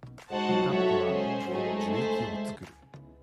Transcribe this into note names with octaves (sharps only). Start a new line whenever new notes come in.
G#3 D#4 F#4 C5 F#5 A5
F#3
F#3 F#4 A4 C#5 E5
G#3 C#4 G#4 C5
F#3 A3 D#4 G#4
G#3
A3 G#4 C5 E5 A5
G#3